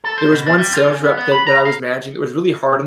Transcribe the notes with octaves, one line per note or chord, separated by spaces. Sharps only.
A4
C5
B2
D4
G3
F4
C#3
B3
B3
B5
A#5
F5